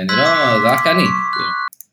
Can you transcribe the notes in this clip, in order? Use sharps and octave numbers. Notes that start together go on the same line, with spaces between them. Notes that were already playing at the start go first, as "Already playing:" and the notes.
C6 E6 F#6 G#6 B6
D6 E6 B6
C#6
F#6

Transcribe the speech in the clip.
אני לא, זה רק אני, כאילו.